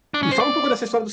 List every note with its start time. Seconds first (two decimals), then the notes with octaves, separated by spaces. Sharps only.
0.14 D4
0.23 C#4
0.31 C5
0.40 D5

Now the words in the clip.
E fala um pouco dessa história do